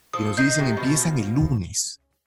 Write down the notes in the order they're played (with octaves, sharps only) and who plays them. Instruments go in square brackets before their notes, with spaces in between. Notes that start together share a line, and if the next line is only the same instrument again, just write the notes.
[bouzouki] F3 A4 [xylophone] D#6
[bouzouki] D#4 [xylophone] G6 C7
[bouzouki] C3
B2 F3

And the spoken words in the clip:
y nos dicen empiezan el lunes.